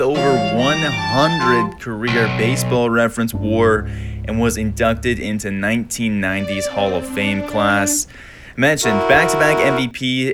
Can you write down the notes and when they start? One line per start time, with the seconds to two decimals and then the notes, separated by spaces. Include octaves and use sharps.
0.15 E3 G3 F4 C#5 F5
0.59 G5 A#5 D6
0.99 A5
1.39 F3 F4 G4 C6
2.07 B1
3.33 G#1 G2 D4
3.75 C#2 G#2
6.25 D5
6.64 C4
7.03 D4
7.40 D4
8.83 E4 F#4 A#4